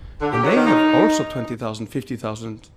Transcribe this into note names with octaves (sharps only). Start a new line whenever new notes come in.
D3
G4
F#3
D#3
D#4